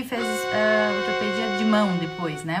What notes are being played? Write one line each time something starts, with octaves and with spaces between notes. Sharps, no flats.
F#4 C5 F#5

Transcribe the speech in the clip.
e fez uh, ortopedia de mão depois, né?